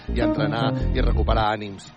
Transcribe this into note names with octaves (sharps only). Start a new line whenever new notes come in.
A#1
D#4
D3
C3
F1
F1
C#2
G#1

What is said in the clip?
i entrenar i recuperar ànims.